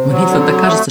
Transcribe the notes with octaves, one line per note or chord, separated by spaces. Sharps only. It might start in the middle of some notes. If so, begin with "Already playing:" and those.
Already playing: C3
F#3
D3
F#3
A3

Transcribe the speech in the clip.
в моменте нам кажется,